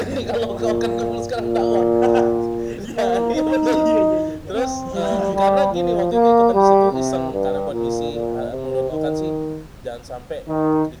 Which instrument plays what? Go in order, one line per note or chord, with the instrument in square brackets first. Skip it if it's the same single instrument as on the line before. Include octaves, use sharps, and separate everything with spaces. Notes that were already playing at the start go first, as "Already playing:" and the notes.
[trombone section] A#2
A#2
A#2
A#3
D#4
C4
G3
G3
F3
A#3
G3
C3
G2
A#2
A#2
C3
D#3
D#3